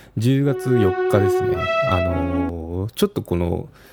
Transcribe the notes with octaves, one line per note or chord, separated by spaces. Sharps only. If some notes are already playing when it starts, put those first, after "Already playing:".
F#4
E5
C#4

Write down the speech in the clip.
10月4日ですね、あのー、ちょっとこの